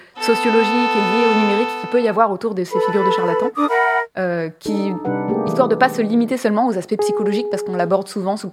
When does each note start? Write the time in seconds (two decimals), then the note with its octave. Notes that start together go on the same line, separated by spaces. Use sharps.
0.18 B3 A4
2.71 A4 B4 B5
3.56 D4 A#4 D6 D#6
3.69 A#4 E5 F#5 B5
4.66 D4 D#4 A4
5.05 C3 G3 D4 D#4 B4 F#5
5.28 A3 A#3 G4 G#4
5.47 E3
6.99 G#4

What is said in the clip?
sociologiques et liés au numérique qu'il peut y avoir autour de ces figures de charlatans, euh, qui, histoire de pas se limiter seulement aux aspects psychologiques parce qu'on l'aborde souvent sous le